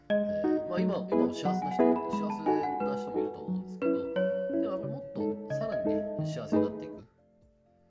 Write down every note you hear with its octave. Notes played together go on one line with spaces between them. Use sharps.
G#3 D#5
D#4 F#4
F#3
B3 E4 G#4 B4
F#3 F#5
G#5
F#5
B3 E4 G#4 B4 E5
B5
G#3 B5
A5
D#4 F#4 A4 G#5
F#5
G#3 B4
D#4 F#4 A4
F#3
C#4 E4 B4
F#3 C#5
C#4 E4
C#3
G#3 D#4 A4
C#3 D#5
E5
D#5
G#3 D#4 A4
D#3
A3 D#4 G#4 B4